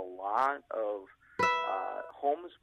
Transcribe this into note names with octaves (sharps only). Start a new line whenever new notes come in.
B4 E5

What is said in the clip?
lot of uh, homes